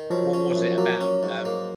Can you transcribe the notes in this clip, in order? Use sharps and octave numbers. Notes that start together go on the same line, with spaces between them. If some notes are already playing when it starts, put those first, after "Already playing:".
Already playing: D#3
F3 F#3
C#4
F#2
F#3 A#3
C#4
G#2
A#3